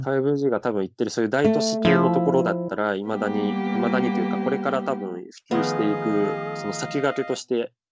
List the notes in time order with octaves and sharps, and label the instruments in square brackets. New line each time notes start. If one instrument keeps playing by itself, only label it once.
[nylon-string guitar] A3
[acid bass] F3 [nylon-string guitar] E4
[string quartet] G3 A#3 B3 G4
[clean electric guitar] D#3 F3 A3 [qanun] B3 [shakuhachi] G#4 [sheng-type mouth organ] D#5 F5